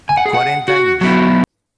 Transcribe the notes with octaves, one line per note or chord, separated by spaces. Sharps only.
G#5
F#5
G#4
F#5
F#4
F#3 B3 E4 F#4